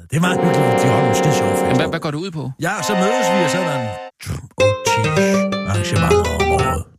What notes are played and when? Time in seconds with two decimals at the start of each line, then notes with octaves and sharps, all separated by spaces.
0.24 D3 F#3 G3 A#3 C4
2.79 C4 C5 D#5 F#5 A5 A#5
4.60 C5
4.87 A#4
5.04 D#3
5.16 G3
5.34 D5
5.52 D5
5.74 F3
5.96 E3
6.10 G#4
6.24 B4
6.40 G4
6.59 C3